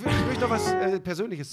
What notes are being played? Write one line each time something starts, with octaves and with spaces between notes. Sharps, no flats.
F#2 D4
D3
F#2
F#3 G#4
F#3 F#4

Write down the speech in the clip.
ich möchte noch was äh, Persönliches